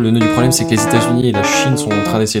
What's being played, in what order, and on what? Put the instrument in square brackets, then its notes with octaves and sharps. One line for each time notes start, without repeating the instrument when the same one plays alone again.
[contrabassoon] D#3 [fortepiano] D#4
[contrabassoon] E3
E3
[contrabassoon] E3 [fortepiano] D4
[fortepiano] C#4
D4
[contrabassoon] C#3 [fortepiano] C#4
[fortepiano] D4
[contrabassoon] D#3 [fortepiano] C#4
[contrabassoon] D3
[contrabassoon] D3 [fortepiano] D#4
[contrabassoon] F3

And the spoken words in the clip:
Le nœud du problème, c'est que les États-Unis et la Chine sont en train d'essayer